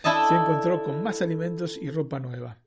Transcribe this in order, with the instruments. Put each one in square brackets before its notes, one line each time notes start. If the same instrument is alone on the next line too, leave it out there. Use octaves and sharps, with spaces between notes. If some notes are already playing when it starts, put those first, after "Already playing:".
[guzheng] D4 E4 A4 D#5 A5